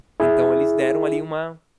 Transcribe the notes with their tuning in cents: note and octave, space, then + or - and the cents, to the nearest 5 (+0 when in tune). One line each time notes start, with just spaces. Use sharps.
E4 +0 G#4 +0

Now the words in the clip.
Então eles deram ali uma,